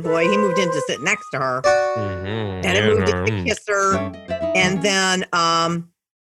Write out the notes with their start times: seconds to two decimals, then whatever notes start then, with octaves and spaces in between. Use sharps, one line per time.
0.03 A4 B4
0.19 B4 C5 C6
0.92 D#6
1.64 F#4 D5
3.91 G2 C#4 A4 C#5 E5 G5
4.13 D#5
4.28 C5 D5 E5
4.41 D#4 E4 E5
4.61 D#3 G3 A4 G5
4.76 C#4